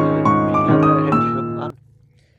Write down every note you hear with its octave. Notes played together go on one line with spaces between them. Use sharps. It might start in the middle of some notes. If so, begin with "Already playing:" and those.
Already playing: G#2 D#3 G#3 C#4 C#6
G#2 C#6
D6
D#3 G#3 C#4
D#6
A#2 E6